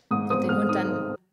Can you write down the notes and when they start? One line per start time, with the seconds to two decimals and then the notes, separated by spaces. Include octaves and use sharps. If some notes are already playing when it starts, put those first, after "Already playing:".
0.11 G#2 D#6
0.30 C4 D#6
0.49 G#2 F6
0.69 D#4 D#6
0.88 C4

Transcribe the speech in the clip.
und den Hund dann